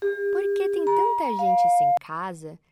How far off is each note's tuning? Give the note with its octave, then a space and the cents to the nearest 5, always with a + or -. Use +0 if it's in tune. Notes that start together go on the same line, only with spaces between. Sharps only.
G4 +40
A#5 +40
F5 +15